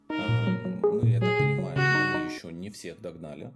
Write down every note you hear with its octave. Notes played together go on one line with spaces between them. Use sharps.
D#4 A#4
A#2
F#3
F#3
G#4
A#2
F#3 G#4
C#3
F#3
C#3 F#4
D#4
D#4